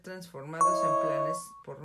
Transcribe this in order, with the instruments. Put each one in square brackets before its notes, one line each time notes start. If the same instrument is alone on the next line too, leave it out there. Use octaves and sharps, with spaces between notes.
[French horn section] E4 C#5 D#5 [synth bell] C#6